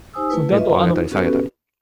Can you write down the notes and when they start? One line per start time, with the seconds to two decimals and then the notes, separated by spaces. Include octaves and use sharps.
0.14 D#4 G4 C5 G#5 D#6 E6
0.30 A3 E4 B4
0.56 F4 B4 D#5 E5
0.80 D#4 F4 C5
1.11 B3 C#4 F#4 G4 A4 B4